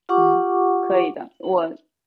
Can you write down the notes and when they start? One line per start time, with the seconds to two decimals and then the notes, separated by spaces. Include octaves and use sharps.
0.09 F4 G4 F#5 C#6 D6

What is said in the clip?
嗯可以的，我